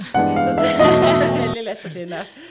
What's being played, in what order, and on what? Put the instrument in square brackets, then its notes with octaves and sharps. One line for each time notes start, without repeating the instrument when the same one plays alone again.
[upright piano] G2 E3 G#3 B3 D4 [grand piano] F#5
[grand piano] F5
E5
[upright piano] E2 B2 F#3 A3 [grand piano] D#5
[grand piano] E5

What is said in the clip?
så det er veldig lett å finne.